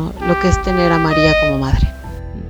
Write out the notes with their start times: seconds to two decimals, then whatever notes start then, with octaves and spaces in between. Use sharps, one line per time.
0.21 G4
0.65 G4
1.10 D#5